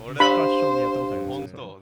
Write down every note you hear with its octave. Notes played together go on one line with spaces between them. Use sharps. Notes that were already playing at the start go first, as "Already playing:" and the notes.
D4 G4 C5 F5 B5